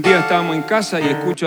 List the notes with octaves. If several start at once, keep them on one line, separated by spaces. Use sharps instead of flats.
D4 F#4 A4 D5 F5
D3 D#3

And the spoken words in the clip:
día estábamos en casa y escucho